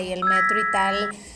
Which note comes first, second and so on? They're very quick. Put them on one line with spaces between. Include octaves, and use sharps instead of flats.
E6 G#6 A#6 B6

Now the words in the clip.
y el metro y tal